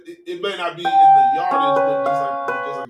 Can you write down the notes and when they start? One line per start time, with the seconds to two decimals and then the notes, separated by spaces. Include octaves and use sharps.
0.85 G5
1.51 C#4
1.76 B4
2.06 F5
2.48 B4